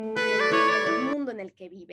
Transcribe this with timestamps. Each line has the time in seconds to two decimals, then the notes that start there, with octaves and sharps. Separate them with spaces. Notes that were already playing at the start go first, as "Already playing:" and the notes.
Already playing: A3
0.16 A4 B4
0.40 D5
0.51 E4 C#5
0.69 D5
0.86 E4